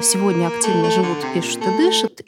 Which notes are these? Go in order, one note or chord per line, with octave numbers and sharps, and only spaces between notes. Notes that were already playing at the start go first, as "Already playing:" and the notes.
Already playing: A#3
A3
A3
D3
C3
A#2
A3
A3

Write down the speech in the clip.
сегодня активно живут, пишут и дышат.